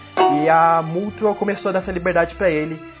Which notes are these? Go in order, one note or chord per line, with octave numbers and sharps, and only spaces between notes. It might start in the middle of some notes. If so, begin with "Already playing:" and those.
E3 F#4 A#5